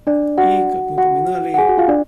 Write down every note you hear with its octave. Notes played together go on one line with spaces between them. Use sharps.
D4 D5
F#4 F#5
F#4 F#5
F#5
G#4 G#5
F#4 F#5
F4 F5
D4 D5